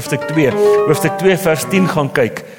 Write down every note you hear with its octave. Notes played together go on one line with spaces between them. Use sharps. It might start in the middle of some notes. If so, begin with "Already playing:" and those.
D4
A#4
B5
G#3
F#4
D#5
G3
G4
C#5
B2
C#4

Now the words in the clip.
hoofstuk 2, hoofstuk 2 vers 10 gaan kyk,